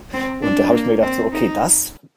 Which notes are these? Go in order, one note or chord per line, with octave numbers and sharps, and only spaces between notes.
C4
D4
A#3
C4
D#4